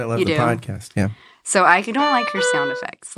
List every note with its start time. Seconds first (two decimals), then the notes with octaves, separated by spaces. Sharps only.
1.98 D5
2.36 B4